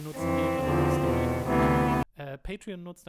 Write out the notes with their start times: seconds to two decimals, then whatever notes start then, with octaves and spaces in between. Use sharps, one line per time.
0.17 F2 E3 C4
0.61 E2 D3 F3
1.04 E2 B2
1.47 D2 C3 E3 B3